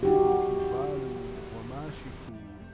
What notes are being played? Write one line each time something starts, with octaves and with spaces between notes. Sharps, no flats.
D#4 F#4 G4